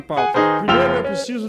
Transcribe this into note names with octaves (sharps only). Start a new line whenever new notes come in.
G#4 F#5 G#5
D#3 D#4 G#4 B4 C5
F#1 F3 F4 G5 E6 F7
C#4